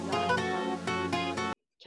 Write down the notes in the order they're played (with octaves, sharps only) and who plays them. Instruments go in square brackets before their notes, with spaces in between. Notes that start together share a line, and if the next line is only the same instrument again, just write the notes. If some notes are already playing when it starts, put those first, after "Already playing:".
Already playing: [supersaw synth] F#2 F3 A3 C#4
[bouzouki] F4 G#4
B4
F#4 A4
F#4 A4
F4 G#4
F#4 A4